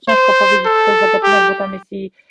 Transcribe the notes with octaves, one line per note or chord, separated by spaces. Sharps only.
C5
A4
G4